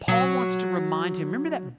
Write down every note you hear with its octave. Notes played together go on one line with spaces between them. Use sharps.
F#3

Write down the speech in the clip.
Paul wants to remind him remember that